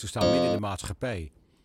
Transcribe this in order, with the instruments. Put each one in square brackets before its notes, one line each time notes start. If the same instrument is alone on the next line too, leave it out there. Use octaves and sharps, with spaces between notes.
[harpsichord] F2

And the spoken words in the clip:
Ze staan midden in de maatschappij.